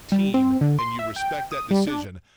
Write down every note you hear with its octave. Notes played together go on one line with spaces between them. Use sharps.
G3
C4
D3
C6
E5
G5
D#6
G3
D4